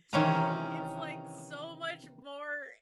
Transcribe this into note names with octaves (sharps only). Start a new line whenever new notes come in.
C3 D#3 E3 C#4 E5 A#5